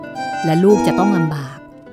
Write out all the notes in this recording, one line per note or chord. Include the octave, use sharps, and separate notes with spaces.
G5
B3 E4 A#4 G#5